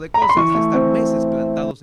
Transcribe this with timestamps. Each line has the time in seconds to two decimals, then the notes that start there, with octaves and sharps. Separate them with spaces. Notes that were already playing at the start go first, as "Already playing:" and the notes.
0.14 A#5
0.22 B5
0.29 C6
0.37 E3 C#6
0.55 A3
0.74 C4